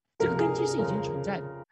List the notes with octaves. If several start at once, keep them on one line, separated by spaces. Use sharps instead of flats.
C#2 C3 F3 A#4
G#4
G#4
F2 C#3 F3 A#4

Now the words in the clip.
这个根基是已经存在的。